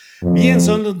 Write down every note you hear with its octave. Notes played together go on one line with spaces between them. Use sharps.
F2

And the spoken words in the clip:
Bien, son